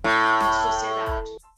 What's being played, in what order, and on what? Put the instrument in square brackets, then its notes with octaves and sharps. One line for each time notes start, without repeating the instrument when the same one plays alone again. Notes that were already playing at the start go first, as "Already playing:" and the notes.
[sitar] A2